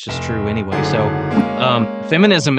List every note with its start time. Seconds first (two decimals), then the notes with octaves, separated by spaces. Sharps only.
0.09 F1 E7
0.72 F#1 G#2 D3 F#3 G#4 A4
1.31 G#3 A#3 C#4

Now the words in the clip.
just true anyway. So, um, feminism